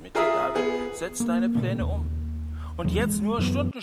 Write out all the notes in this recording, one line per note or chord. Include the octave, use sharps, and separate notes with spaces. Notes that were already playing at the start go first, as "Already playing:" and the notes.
F4 G#4 A#4 E5 D#6
B3 G#4
A#3
A#2 C#3 A3 A#3
D#2
A1 D#2 E3 F#3
G#3
F#2 E3 F#3 B3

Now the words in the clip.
mit dir, David, setz deine Pläne um. Und jetzt nur Stunden